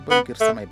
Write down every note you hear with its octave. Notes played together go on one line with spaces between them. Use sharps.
B3
A3